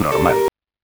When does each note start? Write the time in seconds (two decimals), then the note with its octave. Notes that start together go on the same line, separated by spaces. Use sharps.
0.11 C3 G3 A#3 A4
0.32 A#4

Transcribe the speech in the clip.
normal.